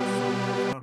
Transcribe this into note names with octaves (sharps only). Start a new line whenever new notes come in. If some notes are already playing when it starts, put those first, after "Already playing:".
Already playing: B2 G3 B3 G4 B4